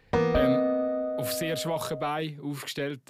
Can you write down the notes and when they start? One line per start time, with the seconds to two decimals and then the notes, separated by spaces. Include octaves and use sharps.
0.13 E3 A#3 B3
0.35 C4 D#5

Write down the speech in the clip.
ähm, auf sehr schwachen Beinen aufgestellt.